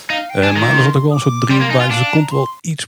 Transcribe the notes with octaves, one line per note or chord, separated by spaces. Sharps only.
D#4 F5
G5
D4 G#5
D#3
D6
C6
D#6
D6
G3 C6
A#3
D#4 G#5
F4
D4 F5
A#5
C6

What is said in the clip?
Uh, maar er zat ook wel een soort driehoek bij, dus er komt wel iets